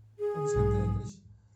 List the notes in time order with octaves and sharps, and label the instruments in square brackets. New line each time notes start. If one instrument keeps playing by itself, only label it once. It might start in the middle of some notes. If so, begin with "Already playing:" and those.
[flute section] G#4
[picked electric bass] B1 G#2